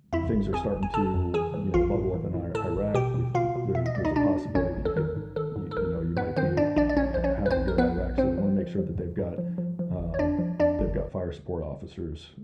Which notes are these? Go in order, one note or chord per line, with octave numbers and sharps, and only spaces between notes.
F2 E4 E5
G1
F2 G#4 G#5
G1
G#5
G1 A4 A5
F2
E3 G#4 G#5
E3
A1 F4 F5
A2
E3
A2
A2 A4 A5
A1
B2 G4 G5
B2
B2 F4 F5
B2
B2 E5
D#5
C#2 D5
D#4 D#5
B2 D4 D5
B2
A1 C#4 C#5
A1
A4
D#3 A#4
G#2
D#3 A4
G#2
A4
A1 A#4
A1
G#2 B3 B4
D#3 C4 C5
G#2 D4 D5
A#1 D4 D5
D5
A#1 C#4 C#5
A#1 C5
C#4 C#5
G#2
B4
C4 C5
A#1
A#4
F3 B3 B4
A#1
G#2 C4 C5
F3
F3
F3
F3
G#2
F3
F3
F3
G1
C#5
F2 D4 D5
F3
F2 D4 D5
G1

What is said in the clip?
things are starting to you know bubble up in Iraq. There, there's a possibility that you could you, you know you might be uh, having to go to Iraq, so they want to make sure that they've got um, they've got fire support officers.